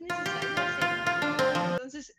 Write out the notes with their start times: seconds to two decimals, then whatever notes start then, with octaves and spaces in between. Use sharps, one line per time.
0.10 F4
0.26 G4
0.42 G4
0.57 F4
0.81 F4
1.07 F4
1.22 D4
1.39 C4
1.55 F3